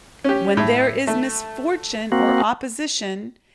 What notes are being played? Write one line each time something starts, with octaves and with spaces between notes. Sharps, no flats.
C#4 G4
A2
A3
A#3 C4 F#4